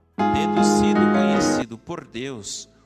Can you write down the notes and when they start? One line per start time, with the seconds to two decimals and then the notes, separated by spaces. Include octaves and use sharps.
0.18 G#2 F4 G#4
0.56 D#3 G#3 F4 G#4
0.95 G#2 D#4 F#4
1.14 C#4 F4
1.33 D#3 G#3 B3 D#4